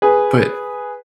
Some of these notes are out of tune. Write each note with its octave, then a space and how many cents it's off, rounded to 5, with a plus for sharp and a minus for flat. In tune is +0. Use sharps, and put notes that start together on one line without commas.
G#4 +0 B4 +0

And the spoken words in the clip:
but